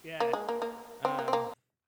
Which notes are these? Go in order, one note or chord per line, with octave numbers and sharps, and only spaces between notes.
A#3
G#3
A#3
A#3
C4
A#3
C4
A#3